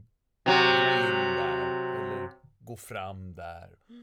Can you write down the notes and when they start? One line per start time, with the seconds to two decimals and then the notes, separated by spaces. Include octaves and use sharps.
0.46 C3 F#3